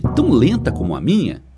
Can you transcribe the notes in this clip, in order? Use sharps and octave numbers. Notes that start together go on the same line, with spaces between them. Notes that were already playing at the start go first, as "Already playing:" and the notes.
D#2 B2 F#3 A#3
D#2 G#2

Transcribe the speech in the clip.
tão lenta como a minha.